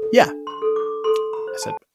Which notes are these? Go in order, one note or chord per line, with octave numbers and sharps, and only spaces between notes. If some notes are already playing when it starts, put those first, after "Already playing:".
Already playing: A4
D4
C6
A4
D6
A4 C6
B5
C5
A5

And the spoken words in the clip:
"Yeah." I said,